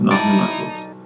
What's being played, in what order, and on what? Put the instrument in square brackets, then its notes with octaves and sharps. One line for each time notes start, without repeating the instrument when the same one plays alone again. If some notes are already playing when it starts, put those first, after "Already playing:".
[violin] D#4 [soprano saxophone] E4 [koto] D5 [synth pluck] A5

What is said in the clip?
nach Monaco.